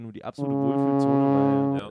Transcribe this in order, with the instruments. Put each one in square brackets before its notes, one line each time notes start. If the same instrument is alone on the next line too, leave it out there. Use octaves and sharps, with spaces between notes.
[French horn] C#3